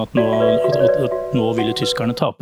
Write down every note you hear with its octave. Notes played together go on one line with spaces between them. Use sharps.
F#4 D5
E5
B4 D5
E5
F#4 E5
D5
C#5
B4 D5
F#4 E5
B4
F#4 F#5
B4